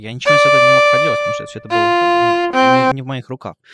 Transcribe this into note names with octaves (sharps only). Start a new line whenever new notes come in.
D5
F4
C4